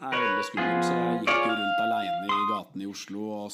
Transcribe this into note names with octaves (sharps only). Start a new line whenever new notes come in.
A#4 B4 C#5
F3 B3 F4 G#4
F4 G#4 C#5 D5
F5
C6 D#6